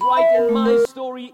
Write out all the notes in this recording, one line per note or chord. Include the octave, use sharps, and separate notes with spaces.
B5
E5
A#4
A3
A#4